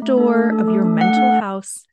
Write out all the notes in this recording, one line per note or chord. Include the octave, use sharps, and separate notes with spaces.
A3
D4 A4
A3
D4 A4
A3
D4 A4
A3 F#5
D4 A4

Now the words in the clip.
door of your mental house